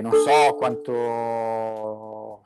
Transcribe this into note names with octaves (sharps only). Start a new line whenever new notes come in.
D4 A4 A5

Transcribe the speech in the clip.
non so quanto